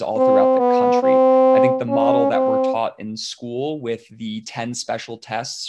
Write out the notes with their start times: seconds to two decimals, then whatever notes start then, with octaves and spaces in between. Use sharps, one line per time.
0.17 C4
0.59 B3
1.03 C4
1.89 C#4
2.32 C4